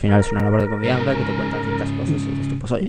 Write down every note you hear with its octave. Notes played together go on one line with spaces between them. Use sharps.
A#4
G#2 C#3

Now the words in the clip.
final es una labor de confianza que te cuentan ciertas cosas y dices tú, pues oye,